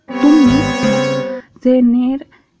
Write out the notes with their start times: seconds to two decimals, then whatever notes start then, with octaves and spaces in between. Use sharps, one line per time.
0.11 G3 B3 C4 C#5
0.46 G#1 G2
0.83 C#3 C5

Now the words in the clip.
tú mismo, tener